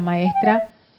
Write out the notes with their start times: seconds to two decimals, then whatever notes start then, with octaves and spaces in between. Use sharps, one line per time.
0.25 G#5
0.34 G5
0.43 F#5
0.52 E5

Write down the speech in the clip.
maestra